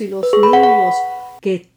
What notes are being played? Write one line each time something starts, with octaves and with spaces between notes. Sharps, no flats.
B4
G#4
B5
F#5
F#5